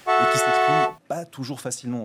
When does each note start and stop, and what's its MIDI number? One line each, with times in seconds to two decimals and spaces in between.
0.07 0.84 66
0.07 0.84 69
0.07 0.84 76
0.07 0.84 78
0.07 0.84 81
0.07 0.84 85